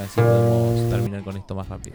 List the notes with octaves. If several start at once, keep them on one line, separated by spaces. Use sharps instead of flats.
A#2